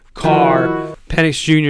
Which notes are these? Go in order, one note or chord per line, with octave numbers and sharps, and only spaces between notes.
D#3 F3 E4 F#4 B4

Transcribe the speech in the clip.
Carr, Penix Jr.